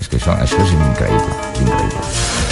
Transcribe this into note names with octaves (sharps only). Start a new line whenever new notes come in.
G#3
C#4 E4 A4
G#3
C#4 E4 A4
G#3
C#4 E4 A4
G3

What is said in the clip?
És que això, això és increïble. És increïble.